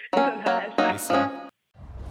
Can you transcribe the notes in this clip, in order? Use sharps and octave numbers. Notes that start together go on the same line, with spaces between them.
F#3 C#4
F#3 A#3
F#3 A#3 D#4
F3 G#3 C#4